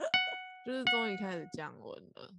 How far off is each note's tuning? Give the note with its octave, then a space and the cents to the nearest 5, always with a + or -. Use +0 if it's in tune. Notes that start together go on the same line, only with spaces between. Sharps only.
F#5 +5
F#5 -25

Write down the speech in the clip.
就是终于开始降温了。